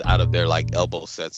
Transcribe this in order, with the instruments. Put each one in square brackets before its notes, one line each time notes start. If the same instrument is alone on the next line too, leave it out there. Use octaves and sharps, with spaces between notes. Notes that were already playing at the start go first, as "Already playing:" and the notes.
[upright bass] A#1 E2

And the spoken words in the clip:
out of their like elbow sets